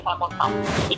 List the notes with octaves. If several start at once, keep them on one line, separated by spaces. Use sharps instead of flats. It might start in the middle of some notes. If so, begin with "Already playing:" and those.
F#3
G3 G#3 D#4
D4